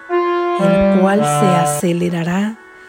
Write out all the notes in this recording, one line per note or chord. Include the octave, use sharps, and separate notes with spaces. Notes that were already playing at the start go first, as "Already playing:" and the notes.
F4
G3
D3